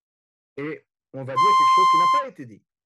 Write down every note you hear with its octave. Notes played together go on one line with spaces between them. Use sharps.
C6